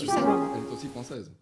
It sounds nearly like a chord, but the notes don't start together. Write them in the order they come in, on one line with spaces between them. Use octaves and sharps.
G4 F4 A#3 C#4 G#4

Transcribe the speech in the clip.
Suisse allemande. Elle est aussi française.